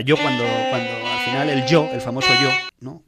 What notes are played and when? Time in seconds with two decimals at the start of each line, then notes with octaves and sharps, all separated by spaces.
0.15 D4
0.45 C4
0.74 B3
1.03 B3
1.32 C4
2.21 F#4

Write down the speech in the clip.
yo cuando, cuando al final el yo, el famoso yo, ¿no?